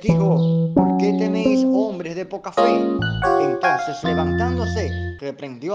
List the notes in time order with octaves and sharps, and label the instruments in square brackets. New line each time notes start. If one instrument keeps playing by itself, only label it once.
[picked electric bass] E3
F#3 C#4
C4
[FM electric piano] G#3 A#3 C#4 F4 D#5
A1 F#6
F4 G4 C#5 F#5
F#4 F5 G5 G#5
F5
F2 F4 A6